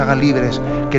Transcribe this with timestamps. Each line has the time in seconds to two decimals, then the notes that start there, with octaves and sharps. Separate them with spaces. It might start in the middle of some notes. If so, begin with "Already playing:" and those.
Already playing: A3
0.10 C3
0.29 D4
0.49 C3
0.67 D4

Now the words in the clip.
haga libres, que